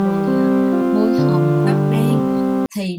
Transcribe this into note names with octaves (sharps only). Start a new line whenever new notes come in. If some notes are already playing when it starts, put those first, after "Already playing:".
Already playing: G3
C4
F4
D3
G3
C4